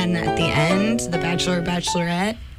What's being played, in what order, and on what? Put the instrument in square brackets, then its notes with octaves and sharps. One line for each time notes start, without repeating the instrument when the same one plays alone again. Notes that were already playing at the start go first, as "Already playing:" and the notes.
Already playing: [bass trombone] A2
[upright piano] G4 G5
E4 E5
E4 E5
[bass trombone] B2 [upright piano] D4 D5
[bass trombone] C#3 [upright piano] F#4 F#5
[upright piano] A5